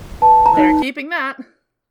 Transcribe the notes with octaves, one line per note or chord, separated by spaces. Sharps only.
B4 A5
A#5
D#4